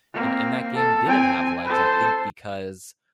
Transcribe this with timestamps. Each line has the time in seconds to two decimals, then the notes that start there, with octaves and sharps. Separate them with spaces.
0.14 A#3 C4
0.75 A4
1.06 C4 G#5
1.65 A4 C5